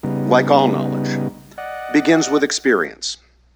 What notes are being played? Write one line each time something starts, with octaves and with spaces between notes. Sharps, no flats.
C#3 G3 B3 D#4
D5 D#5 F#5